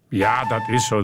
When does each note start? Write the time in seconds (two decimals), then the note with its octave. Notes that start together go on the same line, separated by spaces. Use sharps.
0.21 A5
0.43 A5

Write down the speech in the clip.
Ja, dat is zo.